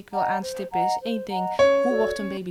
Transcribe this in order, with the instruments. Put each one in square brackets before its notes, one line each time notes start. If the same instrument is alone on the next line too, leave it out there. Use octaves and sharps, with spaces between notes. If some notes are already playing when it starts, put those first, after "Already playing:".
[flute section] D#5 F#5 A#5
C5
D#5 F#5 A#5
C5
D#5 F#5 A#5
[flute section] C#4 [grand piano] C#5
[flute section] F#4 A4 D5
C#4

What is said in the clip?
ik wil aanstippen is één ding, hoe wordt een baby